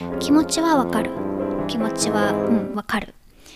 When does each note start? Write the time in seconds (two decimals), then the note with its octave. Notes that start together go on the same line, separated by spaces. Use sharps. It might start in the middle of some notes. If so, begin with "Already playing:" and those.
Already playing: F2 F3
0.10 G#3 C#4 F4
0.31 F3
0.52 G#3 C#4 F4
0.73 F2 F3
0.95 G#3 C4 E4
1.15 G2 F3
1.37 G#3 C4 E4
1.58 E3
1.80 G#3 C4 E4
2.01 G#2 E3
2.22 G#3 C4 E4
2.43 G3